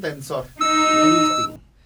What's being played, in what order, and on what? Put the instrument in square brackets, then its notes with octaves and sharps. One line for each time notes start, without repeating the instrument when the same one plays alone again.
[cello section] D#4 [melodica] E6